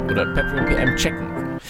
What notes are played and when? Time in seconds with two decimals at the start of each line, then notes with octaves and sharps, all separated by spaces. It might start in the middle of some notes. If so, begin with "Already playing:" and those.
Already playing: G1 F2 C3 G3
0.09 G6
0.18 F6
0.37 G6
0.57 G1 F2 E3 A#3 D4 A6
0.67 C7
0.77 A#6
0.87 A6
1.35 C3 E3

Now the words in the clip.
oder Patreon PM checken. So.